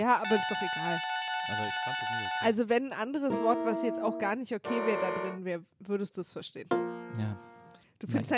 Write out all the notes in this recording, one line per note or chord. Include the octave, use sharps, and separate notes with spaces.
F#5 A5 F#6
A#3 E4 A#4
A2 F#3 F#4 A#4 D5 C6
F3 A#3 F4